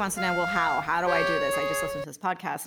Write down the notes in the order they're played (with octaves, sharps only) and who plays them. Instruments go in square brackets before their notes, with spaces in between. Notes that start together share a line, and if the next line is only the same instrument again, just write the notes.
[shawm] F5
[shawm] G4 [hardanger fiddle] C#5
[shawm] G#4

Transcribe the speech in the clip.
wants to know, well, how? How do I do this? I just listened to this podcast.